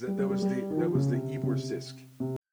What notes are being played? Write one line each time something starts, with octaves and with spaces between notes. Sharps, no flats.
G3
G3
G3
G3
D#3
F3
C#3
C3
C#3
C3
C3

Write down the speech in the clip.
That that was the that was the Eborsisk,